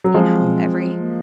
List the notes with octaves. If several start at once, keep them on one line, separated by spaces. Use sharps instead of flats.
F#3
F3 G#3 C4
A#3